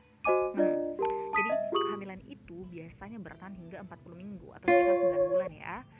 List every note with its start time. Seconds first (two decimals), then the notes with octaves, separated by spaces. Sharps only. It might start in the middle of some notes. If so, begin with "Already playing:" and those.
0.24 F#4 C5 D#5 G#5 D6 D#7
0.57 D4 F4 D5 D#5
0.99 G4 A#4 A5
1.33 A5 D#6 B6 D#7
1.50 D#5 E5
1.72 F4 G4 G#4 C#6 D#6 F#7
4.68 F4 C#5